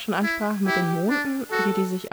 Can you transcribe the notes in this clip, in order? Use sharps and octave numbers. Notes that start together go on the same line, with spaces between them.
E4
E4 G4
D4
F#4 A4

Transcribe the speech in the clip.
schon ansprach mit den Monden, wie die sich